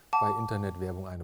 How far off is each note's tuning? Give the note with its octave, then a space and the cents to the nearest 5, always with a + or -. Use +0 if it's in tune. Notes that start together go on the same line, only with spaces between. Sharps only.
F#5 +0 A5 +5 D6 -25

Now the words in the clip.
bei Internetwerbung eine